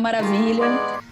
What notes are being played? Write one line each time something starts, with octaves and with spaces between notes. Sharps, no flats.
D#3 F4 G4 G#4
G#3 B3 D5 C6 D6 G#6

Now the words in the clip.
maravilha.